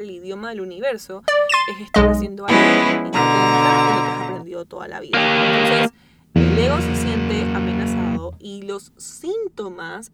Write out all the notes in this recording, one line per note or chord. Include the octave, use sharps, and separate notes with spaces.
D5
C6 A6 D#7 E7
B1 G#3 D#5
E3 F3 G#3 B3 C#4 E4
B2 D3 A#5
A#3 G4
E2 F#3 A#3